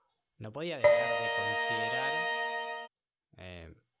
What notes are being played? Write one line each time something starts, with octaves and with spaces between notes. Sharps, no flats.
A#3 D5 D#5